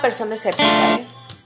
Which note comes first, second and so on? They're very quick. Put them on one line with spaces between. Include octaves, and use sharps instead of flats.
D4 A3 F4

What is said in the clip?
persona escéptica, ¿eh?